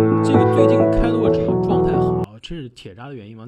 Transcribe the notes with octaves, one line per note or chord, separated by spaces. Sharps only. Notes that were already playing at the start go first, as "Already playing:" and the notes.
Already playing: A2 E3 A4
E3
A2 F#4 B4
E3 A4 C#5
A2 B4 E5
E3
E2 A4 C#5
B2 F#3
E2 F#4
B2 F#3 F#4